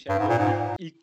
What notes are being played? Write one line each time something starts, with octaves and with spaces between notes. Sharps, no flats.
G2
G#2
A#2
G#2